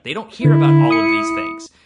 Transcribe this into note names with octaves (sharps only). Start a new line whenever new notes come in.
D3 E4
D#6 C#7